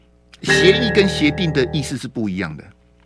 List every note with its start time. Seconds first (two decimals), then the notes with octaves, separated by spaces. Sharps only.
0.47 D#1 G4 G#6 A#6 E7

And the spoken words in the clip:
协议跟协定的意思是不一样的，